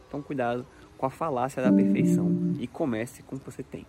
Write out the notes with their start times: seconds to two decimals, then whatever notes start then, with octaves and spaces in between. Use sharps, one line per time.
1.65 G3 A3 D4
1.99 C3 F3 F#3 D4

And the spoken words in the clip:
Então, cuidado com a falácia da perfeição e comece com o que você tem.